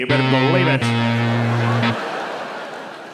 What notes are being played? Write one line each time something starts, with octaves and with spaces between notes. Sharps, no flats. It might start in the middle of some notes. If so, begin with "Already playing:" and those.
C3
A#2
A#2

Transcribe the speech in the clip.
you better believe it.